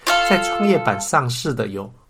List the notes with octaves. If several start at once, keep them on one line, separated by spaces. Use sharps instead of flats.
F4 A4 F5